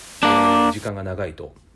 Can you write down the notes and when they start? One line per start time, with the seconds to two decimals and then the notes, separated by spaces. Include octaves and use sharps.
0.23 A#3 D4